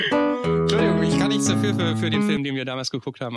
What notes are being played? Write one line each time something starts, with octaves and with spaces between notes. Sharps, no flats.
B3 D4
E2
G#3 E4
C#3
A2
A2
G#3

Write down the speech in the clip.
Entschuldigung, ich kann nichts dafür für, für den Film, den wir damals geguckt haben.